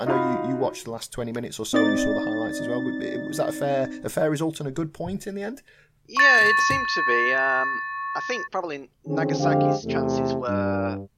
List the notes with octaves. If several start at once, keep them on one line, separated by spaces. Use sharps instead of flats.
D#4 F4 F#4 F5 B5
C4 D#4 D5 A6
C#6 A6
D3 D#3 F3 C4 C#4 G#4
F2 D3 G#3 G4 C5 F5
E2 C3 A3
G2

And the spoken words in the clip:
I know you, you watched the last twenty minutes or so and you saw the highlights as well. Was that a fair a fair result and a good point in the end? Yeah, it seemed to be. Um, I think probably Nagasaki's chances were